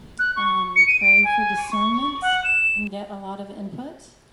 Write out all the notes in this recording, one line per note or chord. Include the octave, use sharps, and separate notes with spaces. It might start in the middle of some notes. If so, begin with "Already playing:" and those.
F#6
C#6
C#7
D#7
D7
G#5
C#6
F#5
E7